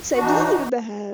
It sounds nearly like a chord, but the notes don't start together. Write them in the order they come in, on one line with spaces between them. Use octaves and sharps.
F#4 D4 E3 D#4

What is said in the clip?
de sa vie, euh, bah,